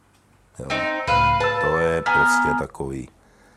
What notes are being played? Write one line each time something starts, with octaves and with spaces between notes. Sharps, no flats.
C4 D#4
C#2 A2 B4 F5
B4 A5 E6
B3 G#5 A#5 F6